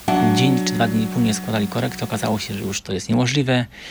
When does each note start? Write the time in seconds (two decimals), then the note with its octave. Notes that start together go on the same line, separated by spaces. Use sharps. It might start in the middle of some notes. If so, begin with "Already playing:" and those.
0.08 F#3 D4 F#5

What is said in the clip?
dzień czy dwa dni później składali korektę, okazało się, że już to jest niemożliwe,